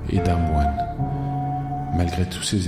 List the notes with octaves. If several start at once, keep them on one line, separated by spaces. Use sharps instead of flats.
F2 A4 F5
C#3 F#5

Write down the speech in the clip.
et d'un moine. Malgré tous ses